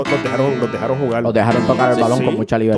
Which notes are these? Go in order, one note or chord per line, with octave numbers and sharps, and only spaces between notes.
B1 C#3 E4 C#7
C3
D#3 A3 A#4
F2
D#2 G#2 F3 A3 C4 E4
D#4 F#4 C#5 E5 F#5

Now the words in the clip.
Los, los dejaron, los dejaron jugar. Los dejaron tocar el Sí, balón sí, con mucha libertad.